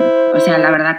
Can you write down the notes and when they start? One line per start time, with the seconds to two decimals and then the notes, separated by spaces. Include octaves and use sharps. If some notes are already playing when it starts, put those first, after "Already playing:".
Already playing: E4 C5
0.34 E4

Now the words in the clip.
O sea, la verdad